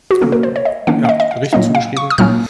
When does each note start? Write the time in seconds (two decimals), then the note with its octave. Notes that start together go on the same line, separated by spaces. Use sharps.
0.11 F#4
0.21 D#3 A#3 C#4 A4
0.32 A#4
0.43 C5
0.56 C#5
0.65 D#5
0.87 D#3 A#3 C#4 F5
1.05 F5
1.09 D#5
1.20 D#5
1.31 F5
1.53 A#2 F#3 A#3 C#4 D#5
1.75 F5
1.97 C#6
2.10 D#6
2.18 A#2 F#3 A#3 C#4 F6